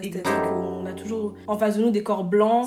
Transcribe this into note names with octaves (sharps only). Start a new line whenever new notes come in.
F#2 D#4 E4 G4 A4 C5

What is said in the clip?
C'est-à-dire qu'on a toujours en face de nous des corps blancs.